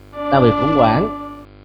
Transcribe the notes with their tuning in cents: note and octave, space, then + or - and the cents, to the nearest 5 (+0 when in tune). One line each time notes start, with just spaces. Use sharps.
D4 -25 D5 +0